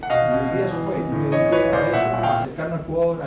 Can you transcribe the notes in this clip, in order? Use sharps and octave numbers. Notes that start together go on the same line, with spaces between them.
F#5
B2 D#5 F5
B2
B2
E3
E3
A2
E3 C#5 D#5
E3 B4 C#5
A2 C5 D5
A#2 E5 F#5
A#2
F5 G5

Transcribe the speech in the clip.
Y hoy día eso fue, y me dediqué a eso, a acercarme al jugador, a